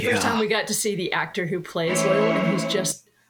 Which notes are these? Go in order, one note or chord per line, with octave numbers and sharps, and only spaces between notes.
E3 A3 C#4 E4 C5 C#5